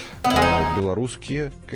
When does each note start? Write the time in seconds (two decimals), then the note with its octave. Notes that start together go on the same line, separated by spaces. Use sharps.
0.24 B3
0.30 E4
0.36 G#3
0.42 D#4